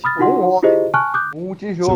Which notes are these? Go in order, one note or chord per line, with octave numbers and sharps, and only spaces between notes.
B5 D#6 F6 A6
D#4 F4 F#4 F#5 C6
E4 F4 G4 G#4 C5 D#5
G#5 A5 C#6 F6 F#6
D6 D#6 F#6 G6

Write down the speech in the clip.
um homem, um Se tijolo.